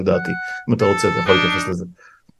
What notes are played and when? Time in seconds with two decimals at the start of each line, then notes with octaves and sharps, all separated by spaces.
0.13 F#5
0.81 A4
1.26 D4 D#4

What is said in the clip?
דעתי. אם אתה רוצה, אתה יכול להתייחס לזה.